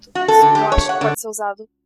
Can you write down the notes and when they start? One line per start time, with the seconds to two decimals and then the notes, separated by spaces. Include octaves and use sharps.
0.15 F#4
0.28 A4
0.42 D3
0.55 G4
0.72 C#5
0.89 F#5
1.01 D3